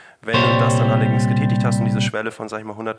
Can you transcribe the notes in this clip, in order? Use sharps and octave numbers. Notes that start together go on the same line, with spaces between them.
C2 A#2 G3 C5 C#5